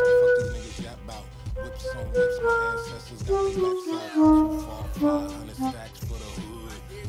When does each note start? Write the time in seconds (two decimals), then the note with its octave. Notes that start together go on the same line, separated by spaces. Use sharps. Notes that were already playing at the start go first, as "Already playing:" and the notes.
Already playing: B4
1.56 C5
1.84 C5
2.13 B4
2.41 A#4
3.28 G4
3.56 F#4
3.85 E4
4.13 D#4
4.99 D4
5.57 C4